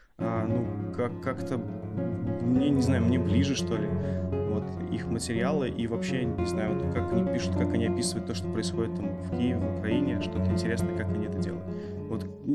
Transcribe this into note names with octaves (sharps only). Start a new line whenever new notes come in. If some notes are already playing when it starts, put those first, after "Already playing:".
F3 C#4
G#2
F3 C#4
G#2
F3
G#2
F3
G#2
F3 C#4
G#2
F3 A3
G#2
F3 C#4
G#2
F3 C#4
G#2
C#3 B3
F#2
B3
F#2 A3
F3
C#3
F#2
F#2
F3
C#3 A3
F#2
F#2 C#4
F3
C#3 G#4
F#2
F#2 F#4
F3
C#3
F2
F2
F#3
C#3
F2
F2
F#3
C#3 F4
F2
F2 F4
F#3
C#3 F4
F2
F2 F4
F#3
F3 C#4
F#2
F3 D4
F#2
F3 F4
F#2
F3
F#2
F3
F#2
F3
F#2
F3 C#4
F#2
F3 B3
F#2
F3 C#4
F#2
F3 D4
F#2
F3 A3
F#2
F3 A3
F#2
F3 A3
F#2
F3 G#3
F#2
F3
F#2
F3 G#3
F#2
D3
F#2